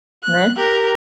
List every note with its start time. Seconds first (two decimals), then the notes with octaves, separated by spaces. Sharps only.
0.23 F#6
0.57 G4 A#4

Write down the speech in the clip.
né?